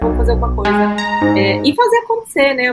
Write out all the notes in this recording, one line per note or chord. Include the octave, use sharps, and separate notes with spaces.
B1
G#3
A#5
G#2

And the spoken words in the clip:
Vamos fazer alguma coisa. É, e fazer acontecer, né?